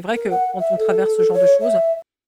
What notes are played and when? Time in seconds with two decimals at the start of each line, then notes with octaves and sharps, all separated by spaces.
0.13 A#4
0.30 F#5
0.59 E5
0.78 A4
1.16 A4
1.34 C#5
1.61 E5